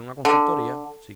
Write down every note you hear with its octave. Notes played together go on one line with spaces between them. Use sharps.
D3